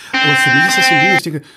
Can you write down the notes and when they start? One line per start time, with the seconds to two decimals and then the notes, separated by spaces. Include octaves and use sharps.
0.14 C4
0.69 C4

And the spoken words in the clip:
aber für mich ist das so ein Ding, dass ich denke,